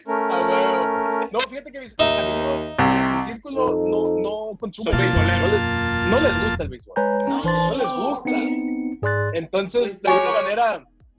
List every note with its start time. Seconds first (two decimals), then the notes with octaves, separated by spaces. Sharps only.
0.08 A3 C#4 A#4
1.99 D#2 D#4 E5
2.78 C2 C3
3.55 F2 D#4 A4
4.93 B2 A#3 F4 A5
5.13 E1 F#2
6.96 G#3 B4 C#5 G#5 A#5 G6
7.27 C#4 A#5
7.43 A1 E3 C5 C6 A6
7.80 G5 D6
8.25 B3 C4 D#4 C#7
9.02 G#2 G#4 D5 C6 F#6 A6
10.07 G#3 G4 C#5 G#5 A#5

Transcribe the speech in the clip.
A huevo. No, fíjate que mis, mis amigos, eh, mi círculo no, no consumen. Son beisboleros. No les, no les gusta el béisbol. No, no les gusta. Entonces, Pues, de alguna sí. manera,